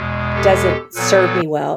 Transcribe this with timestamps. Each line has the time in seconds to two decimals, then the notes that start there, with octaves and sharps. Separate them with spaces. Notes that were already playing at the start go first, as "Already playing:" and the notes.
Already playing: E2 B2 G#3
0.35 G4 A4
0.95 A#2 F#3 B3 A4 B4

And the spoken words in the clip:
doesn't serve me well.